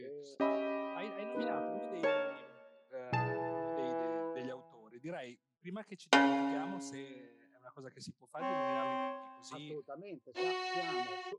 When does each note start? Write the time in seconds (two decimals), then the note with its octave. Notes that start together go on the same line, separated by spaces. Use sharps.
0.40 C#4 G4 D#5 E5 B5
1.35 A#3 D#4 B4
2.03 A#4 C#5 A5
3.13 B1 E3 G#4 A5
6.13 C#3
8.40 C4 C#5
10.36 F#4